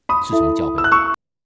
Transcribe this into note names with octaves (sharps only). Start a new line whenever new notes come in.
B5 D#6
E4 A4 E5
E6
F#6
C#6 E6